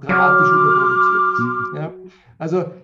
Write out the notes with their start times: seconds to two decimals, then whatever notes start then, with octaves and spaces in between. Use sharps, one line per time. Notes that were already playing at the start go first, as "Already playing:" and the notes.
0.09 F#3 C6 D6 F6